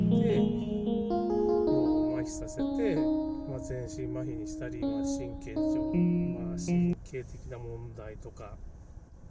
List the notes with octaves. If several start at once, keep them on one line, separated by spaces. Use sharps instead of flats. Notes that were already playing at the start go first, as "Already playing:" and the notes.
Already playing: A#2 D#3 F3 G#3
A#3
G#3
A#3
G#3
A#3
F4
G#4
F4
D#4
D#4
C#4
D#4
C#4
D#4
F3
F3